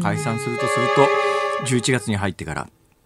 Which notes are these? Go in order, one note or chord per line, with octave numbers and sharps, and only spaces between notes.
G#4
C#5 D5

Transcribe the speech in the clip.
解散するとすると 11月に入ってから。